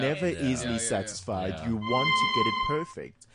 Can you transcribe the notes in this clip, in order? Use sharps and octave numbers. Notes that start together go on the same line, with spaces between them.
C6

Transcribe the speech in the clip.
never Yeah. easily Yeah, yeah, yeah. satisfied. Yeah. You want to get it perfect.